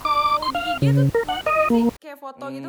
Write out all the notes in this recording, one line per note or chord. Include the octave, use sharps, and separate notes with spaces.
D6
C6
F5
C#3
A#4
F#5
D#5
A#3